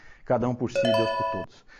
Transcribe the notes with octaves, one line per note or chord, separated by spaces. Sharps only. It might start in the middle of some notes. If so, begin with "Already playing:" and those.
C#5
E5
B5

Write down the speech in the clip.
Cada um por si, Deus por todos.